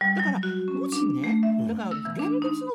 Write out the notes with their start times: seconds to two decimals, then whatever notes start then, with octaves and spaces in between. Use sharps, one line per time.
0.01 G3
0.19 F#3
0.43 F#4
0.68 C#4
0.92 D4
1.24 A3
1.43 E5
1.91 E6
2.05 E3
2.19 D4
2.42 D#4